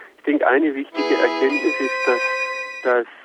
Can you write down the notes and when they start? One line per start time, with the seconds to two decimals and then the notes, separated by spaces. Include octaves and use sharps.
0.94 B3 E4 G#4
1.52 C5 B6 D#7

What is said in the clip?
Ich denke, eine wichtige Erkenntnis ist, dass, dass